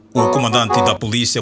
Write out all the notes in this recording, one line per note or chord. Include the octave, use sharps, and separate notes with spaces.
F#3 B3 F#4 A4
G#4
F#4
F#3 B3 F#4 G#4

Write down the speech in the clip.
O comandante da Polícia